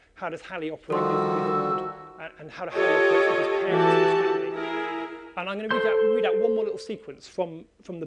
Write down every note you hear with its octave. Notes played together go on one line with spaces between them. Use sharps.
D3 D#3 F3 G3 F#4 A4 C6 E6
F4 G4 A4 C#5 D#5
E3 F#4 G4 A4 A5
E4 G#4 A#4
A4 C5 C6 G6